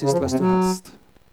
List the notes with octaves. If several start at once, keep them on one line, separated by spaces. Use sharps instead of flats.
C#3
F3
F2
C3
F#3